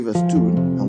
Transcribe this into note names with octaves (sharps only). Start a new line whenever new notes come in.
F3
F2
C3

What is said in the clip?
verse 2, and